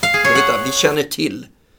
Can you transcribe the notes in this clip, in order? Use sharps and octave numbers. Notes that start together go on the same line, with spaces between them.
F5
G#4
C#5
F#5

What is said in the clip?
Det vill säga, vi känner till